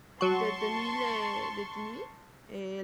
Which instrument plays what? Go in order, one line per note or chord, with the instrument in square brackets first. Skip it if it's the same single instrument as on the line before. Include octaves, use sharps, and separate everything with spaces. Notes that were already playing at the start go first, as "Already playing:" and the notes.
[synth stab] F#3 F#4 [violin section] A5 C6 C#6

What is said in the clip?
détenu, le, détenu. Et